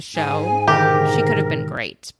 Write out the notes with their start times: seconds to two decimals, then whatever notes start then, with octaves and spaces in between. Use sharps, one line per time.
0.16 G#2 G#5
0.68 B2 D3 D#3 G4 A#4